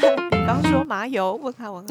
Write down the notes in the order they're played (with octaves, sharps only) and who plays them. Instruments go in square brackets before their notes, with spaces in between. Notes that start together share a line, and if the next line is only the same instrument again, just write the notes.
[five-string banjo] B4 C#5 E5
F4
[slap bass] E2 G2 G3 [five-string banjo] A4 F5
[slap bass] F2 A#2 D#3
[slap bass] F2 D#3 [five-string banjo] D#4